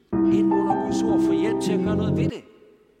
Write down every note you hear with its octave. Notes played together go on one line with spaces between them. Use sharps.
C2
C2
G3 A5
C3 G5
C2
C2
G3
C3
F#3
F#1
D3